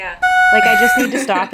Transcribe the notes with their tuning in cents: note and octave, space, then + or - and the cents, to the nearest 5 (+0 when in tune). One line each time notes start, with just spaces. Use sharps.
F#5 -10